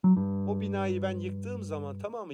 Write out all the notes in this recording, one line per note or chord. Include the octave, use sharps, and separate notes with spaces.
F#3
G2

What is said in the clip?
O binayı ben yıktığım zaman tamam mı?